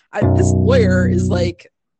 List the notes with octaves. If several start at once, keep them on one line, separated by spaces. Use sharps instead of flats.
B1 F#2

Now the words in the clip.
I, this lawyer is like